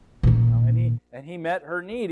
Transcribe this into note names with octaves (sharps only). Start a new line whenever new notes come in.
A#2 D#3